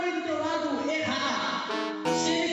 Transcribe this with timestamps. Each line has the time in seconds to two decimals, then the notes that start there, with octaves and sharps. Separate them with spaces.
1.69 A3 D#4 G#4
2.05 E2 E3 F#5 A#5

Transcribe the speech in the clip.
aí do teu lado errar, se ele